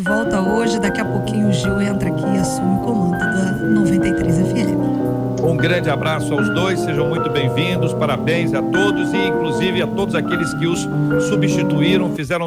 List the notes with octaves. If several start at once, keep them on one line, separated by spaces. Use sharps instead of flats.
C#4 F#6
F3
A#3
F3
C4 G6
B2
G#3
B2
G3 F6
C3
D#3
C4
C4
A#2
G3
A#2
G6
A3 F#6
C#3
E3
C#4
A#3 G6
B2
F#3
D4
C4
B2
G3
B2
A#3 F#6
D#3
G3
D4
G#3 F6
A#2
F3
B3
A#3 E6
B2
F#3
B2
A3
C3
E3
C4
D4 F#6
F3
A#3
F3
A3
A#2
F#3
D4
E6
C4 F6
D3
G3
D3
B3 F6
D3
F#3
D4
G#3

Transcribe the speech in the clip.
volta hoje. Daqui a pouquinho o Gil entra aqui e assume o comando da 93 FM. Um grande abraço aos dois, sejam muito bem-vindos, parabéns a todos e inclusive a todos aqueles que os substituíram, fizeram